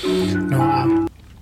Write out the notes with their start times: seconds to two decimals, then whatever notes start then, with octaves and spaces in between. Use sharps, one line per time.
0.03 F#3 D4 F#4
0.22 G2
0.35 F#6
0.57 E4 G#5 E6
0.84 E4